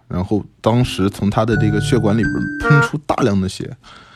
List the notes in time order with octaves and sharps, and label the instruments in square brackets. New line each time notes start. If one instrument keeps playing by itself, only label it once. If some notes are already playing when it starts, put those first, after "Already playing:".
[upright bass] C4 F4
[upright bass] A1 [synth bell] D3 F#6
[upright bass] D4 E4 [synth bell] G6
[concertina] A#3 A#4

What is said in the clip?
然后当时从他的这个血管里边喷出大量的血，